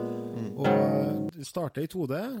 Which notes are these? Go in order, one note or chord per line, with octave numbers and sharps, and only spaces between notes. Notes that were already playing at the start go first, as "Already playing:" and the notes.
Already playing: A#2 G#3 B3
G#2 D#3 F#3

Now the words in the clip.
Og eh, det starter i 2D,